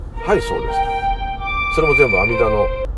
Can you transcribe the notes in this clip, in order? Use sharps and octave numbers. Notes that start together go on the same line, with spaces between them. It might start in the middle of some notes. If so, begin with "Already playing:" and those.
A#4
G5
D6
D7
C5